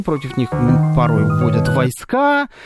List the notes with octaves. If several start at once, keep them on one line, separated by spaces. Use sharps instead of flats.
C#6
F#4
D2
D#3
C6
F6
G2
D#6
C#5
B2
F#6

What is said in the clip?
против них порой вводят войска